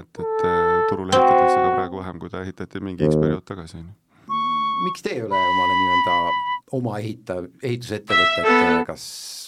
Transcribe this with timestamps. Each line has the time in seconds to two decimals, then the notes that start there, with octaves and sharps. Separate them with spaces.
0.19 A4
1.12 C4 F#4
3.01 D#2
4.29 C#6
5.31 B5
8.10 E5
8.44 B3 A4